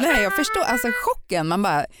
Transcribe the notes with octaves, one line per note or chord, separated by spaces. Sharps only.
B4
G4
A4
B4
B4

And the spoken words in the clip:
Nej jag förstår, alltså chocken, man bara